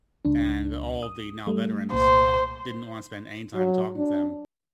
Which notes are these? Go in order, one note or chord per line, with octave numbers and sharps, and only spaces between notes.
C#2 D4
D#6
G3 A3
C2 A#2 C5
F#3
D4